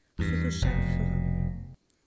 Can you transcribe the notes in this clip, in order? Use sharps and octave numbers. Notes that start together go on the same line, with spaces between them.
E2 G2
F1 B2